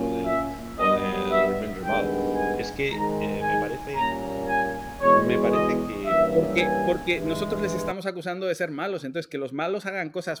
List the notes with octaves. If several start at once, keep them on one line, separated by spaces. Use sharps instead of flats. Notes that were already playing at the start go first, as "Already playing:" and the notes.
Already playing: A#2 A#3 C#4
E5
G2 G3 B3 D#5
E5
G2 D#3 G#3 B3 G5
G#5
G#2 D#3 G#3 A#5
G#5
A#2 G3 A#3 C#4 A#5
G#5
E2 B2 G#3 C#5
D#5
G2 E3 G3 A#3 C#4 E5
G#5
G2 E3 G#3